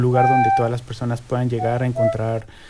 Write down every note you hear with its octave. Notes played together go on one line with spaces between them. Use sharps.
G5
F#5
E5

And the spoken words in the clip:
lugar donde todas las personas puedan llegar a encontrar